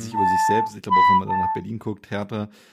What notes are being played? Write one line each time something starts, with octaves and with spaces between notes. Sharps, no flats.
A5
B5
A5